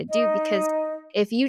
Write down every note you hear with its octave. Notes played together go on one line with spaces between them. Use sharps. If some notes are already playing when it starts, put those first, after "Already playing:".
D#4 D#5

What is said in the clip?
to do. Because if you